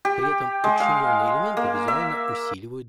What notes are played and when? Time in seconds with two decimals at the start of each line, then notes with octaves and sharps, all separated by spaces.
0.05 G4
0.64 G#3
0.80 F5
1.57 A#3
1.88 E5